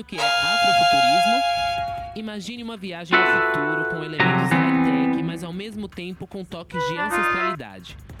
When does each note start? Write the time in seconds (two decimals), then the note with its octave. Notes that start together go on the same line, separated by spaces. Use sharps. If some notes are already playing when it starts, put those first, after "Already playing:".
0.14 F5 G#5
3.13 F4 F#4 A4 B4 E5 F#5
4.20 F2 C3 F#3 A#5
4.51 E3 G3 B3 C4
6.74 B4
6.97 D4
7.10 D#4 F4
7.39 E5